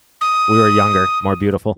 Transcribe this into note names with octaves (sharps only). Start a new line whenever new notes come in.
D#6